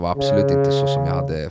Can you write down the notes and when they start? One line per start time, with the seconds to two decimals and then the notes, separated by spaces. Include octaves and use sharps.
0.16 C#3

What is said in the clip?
var absolut inte så som jag hade